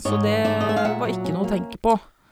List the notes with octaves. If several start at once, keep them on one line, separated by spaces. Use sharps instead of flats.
G#2 C#5 D#5
E3
G#2 D5 E5
D#5
G#3 E5
F5
A#2 E5 F#5
F#3
C#4
A#3